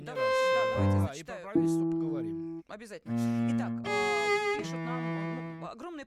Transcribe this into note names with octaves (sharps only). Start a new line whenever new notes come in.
C5
G2
E3
A#2
G#4
E3